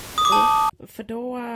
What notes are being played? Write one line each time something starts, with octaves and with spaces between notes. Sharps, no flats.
D#6
D6
A5